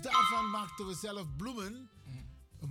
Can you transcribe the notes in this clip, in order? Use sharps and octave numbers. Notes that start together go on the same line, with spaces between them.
C6 D#6 E6 C7 C#7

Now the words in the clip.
daarvan maakten we zelf bloemen. Een